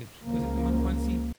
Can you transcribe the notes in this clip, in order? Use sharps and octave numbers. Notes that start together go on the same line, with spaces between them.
C#2 F3 A#3